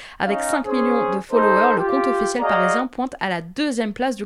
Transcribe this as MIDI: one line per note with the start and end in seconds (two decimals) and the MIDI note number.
0.26 0.57 61
0.26 0.57 63
0.26 0.57 77
0.66 1.16 61
0.66 1.16 68
0.66 1.16 72
1.32 1.77 63
1.32 1.77 69
1.32 1.77 72
1.78 2.32 65
1.78 2.32 67
2.39 2.78 66
2.39 2.78 68
2.39 2.78 74
2.39 2.78 75
2.39 2.78 77
2.39 2.78 82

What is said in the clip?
Avec 5 millions de followers, le compte officiel parisien pointe à la deuxième place du